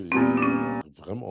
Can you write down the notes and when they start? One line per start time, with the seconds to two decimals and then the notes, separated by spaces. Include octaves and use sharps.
0.12 A#2 G3 B3 C4
0.37 D4
0.42 C#4